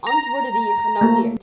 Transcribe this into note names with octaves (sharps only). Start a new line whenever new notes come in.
A#5
A3 A#3